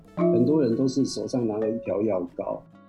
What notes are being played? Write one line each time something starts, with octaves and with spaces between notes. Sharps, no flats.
F3 D#4 F4 E5
C#5